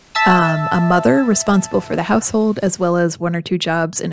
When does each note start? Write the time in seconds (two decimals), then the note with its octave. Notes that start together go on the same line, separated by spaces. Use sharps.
0.15 E5 A5 E6